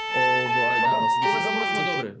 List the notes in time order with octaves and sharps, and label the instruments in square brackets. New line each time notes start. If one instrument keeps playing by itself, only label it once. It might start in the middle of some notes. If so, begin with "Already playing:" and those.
Already playing: [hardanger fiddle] A4
[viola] A5
A5
A#5
[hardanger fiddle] G4